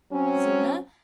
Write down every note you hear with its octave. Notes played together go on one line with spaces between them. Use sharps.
F#3 C4 C#4